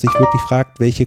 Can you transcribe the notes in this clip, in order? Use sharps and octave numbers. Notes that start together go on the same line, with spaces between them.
D6
D5
A#5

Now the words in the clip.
sich wirklich fragt, welche